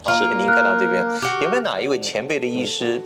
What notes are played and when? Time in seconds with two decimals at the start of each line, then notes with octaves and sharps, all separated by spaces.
0.08 A#3 F4 A#4 F6
0.48 F6 F#6
1.22 F#4 G4